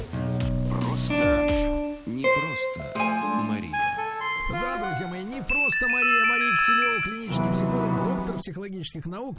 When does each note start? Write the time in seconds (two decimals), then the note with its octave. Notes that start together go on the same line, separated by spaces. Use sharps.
0.13 B1
1.10 D4
2.24 C5
2.80 E5
2.95 F3 A3 G#5
3.21 G#3 A3 D4
3.73 G#5
3.98 A4
4.21 C6
4.53 F4
4.83 F#5
5.50 E7
5.72 A6
5.90 D#7
6.02 E6
6.24 D7
6.41 G#6
6.59 E6
6.82 D7
7.27 D#2 C3 E3 F#3 B3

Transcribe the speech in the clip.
«Просто...» Не просто Мария. Да, друзья мои, не просто Мария, Мария Киселева, клинический психолог, доктор психологических наук.